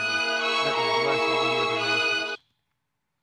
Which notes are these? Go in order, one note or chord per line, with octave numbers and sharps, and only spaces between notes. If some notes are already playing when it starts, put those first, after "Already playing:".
Already playing: A#3 E4 G#4 D#6 F#6
C#6 E6
A#5 C#6
C#6 E6
D#6 F#6